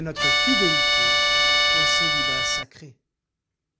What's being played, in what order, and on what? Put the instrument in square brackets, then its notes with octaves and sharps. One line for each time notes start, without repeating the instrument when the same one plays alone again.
[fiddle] D5 F#5